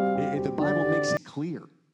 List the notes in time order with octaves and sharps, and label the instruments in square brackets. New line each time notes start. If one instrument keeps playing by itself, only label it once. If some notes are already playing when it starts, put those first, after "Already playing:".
Already playing: [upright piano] G3 C4 [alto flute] F5
[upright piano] G4
G4
[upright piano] D3 [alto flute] D5
[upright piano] G4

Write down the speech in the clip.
it, it the Bible makes it clear